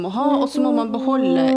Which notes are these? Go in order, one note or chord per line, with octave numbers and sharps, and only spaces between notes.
C#4
D4
C4